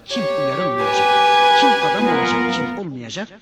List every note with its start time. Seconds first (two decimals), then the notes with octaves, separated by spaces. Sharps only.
0.11 G4 C#5
0.83 B4 G#5
2.00 B3 F4 A#4